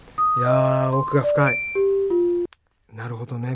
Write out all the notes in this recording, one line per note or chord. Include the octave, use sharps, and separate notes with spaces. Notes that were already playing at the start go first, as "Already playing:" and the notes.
D#6
D#5
C6
D5
D7
G4
F4